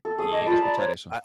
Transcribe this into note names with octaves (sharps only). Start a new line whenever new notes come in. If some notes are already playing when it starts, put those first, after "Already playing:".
A4
G#4 D#6
D#5 G#5 D6 E6
F4 D5 A5 B5
D5 A#5
C5 C#5